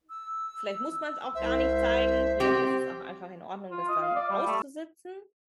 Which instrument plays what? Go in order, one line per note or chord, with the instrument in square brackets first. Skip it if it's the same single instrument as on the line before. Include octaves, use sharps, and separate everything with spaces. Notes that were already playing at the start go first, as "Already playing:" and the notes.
[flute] E6
[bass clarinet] C2 [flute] C5 [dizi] E5
[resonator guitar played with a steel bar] C4 G4 [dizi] G5
[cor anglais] F4
D#5
F5
D5
G3
A3